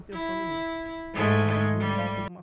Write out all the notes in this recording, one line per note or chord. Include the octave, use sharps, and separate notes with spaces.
E4
G#2 G#3 A3
G3